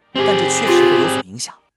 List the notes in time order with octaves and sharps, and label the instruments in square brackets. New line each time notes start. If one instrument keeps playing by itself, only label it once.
[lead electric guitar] C4 G#4 [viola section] G4
[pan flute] F4